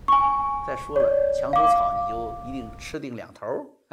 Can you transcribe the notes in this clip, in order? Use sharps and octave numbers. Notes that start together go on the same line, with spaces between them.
G#5 C#6
C#5 D5
F5 D6